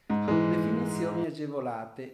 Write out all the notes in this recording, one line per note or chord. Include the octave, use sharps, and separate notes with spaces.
G#2
E3 G#3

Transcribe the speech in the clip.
Definizioni agevolate.